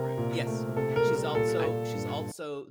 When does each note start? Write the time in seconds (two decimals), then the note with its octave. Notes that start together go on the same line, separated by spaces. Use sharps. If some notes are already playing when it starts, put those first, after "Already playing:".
Already playing: C3 A#4
0.18 A#2
0.47 A3
0.76 C3 A4
0.96 A#4
1.06 G3
1.15 A#4
1.35 A#2 A4
1.64 A#2
1.94 G2